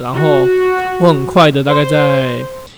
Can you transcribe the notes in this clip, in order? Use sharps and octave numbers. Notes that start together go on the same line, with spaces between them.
F#4
C5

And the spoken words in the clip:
然后我很快的，大概在